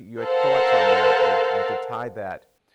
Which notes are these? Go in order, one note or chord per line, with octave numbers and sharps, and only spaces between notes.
A4 A#4 C5 F5 F#5